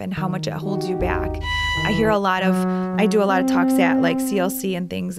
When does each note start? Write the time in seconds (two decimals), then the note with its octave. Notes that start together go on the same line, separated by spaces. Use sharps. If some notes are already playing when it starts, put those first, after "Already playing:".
0.17 D#3
0.63 D#4 F#4 G4
1.00 G1 D#2
1.43 B5
1.75 F1 D#3 E3
2.39 F#3
3.26 C4